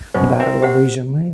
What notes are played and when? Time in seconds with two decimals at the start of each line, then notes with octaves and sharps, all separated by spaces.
0.14 F#2 B2 C#4 C5
0.40 C4 A#4 E5
0.62 G4 C5 F#5